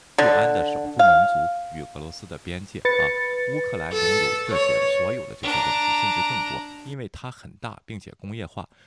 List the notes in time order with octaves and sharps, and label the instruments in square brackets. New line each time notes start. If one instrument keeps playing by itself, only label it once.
[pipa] D3
F5
[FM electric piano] B4 A6 C#7
[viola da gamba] A4
C#5
[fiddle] D4 A#5